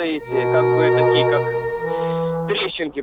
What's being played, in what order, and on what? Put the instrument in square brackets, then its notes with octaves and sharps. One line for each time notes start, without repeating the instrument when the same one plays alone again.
[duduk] B2 [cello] A#4
[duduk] E3